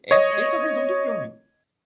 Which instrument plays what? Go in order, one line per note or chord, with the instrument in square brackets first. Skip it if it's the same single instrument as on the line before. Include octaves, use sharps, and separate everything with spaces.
[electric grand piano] C#5 D#5